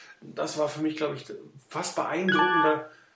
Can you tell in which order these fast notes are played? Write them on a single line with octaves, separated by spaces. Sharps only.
G#6 F#6 D6 A5